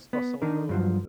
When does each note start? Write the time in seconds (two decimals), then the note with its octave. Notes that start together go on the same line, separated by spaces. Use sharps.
0.13 B3
0.42 D#3 D4 D#4 A#4
0.69 G2 F3 F#3